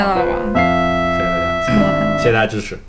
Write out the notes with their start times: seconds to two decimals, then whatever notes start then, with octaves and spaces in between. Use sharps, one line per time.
0.15 F4 B4 C5
0.55 F2 E5 F5 C7
1.77 G#1 D4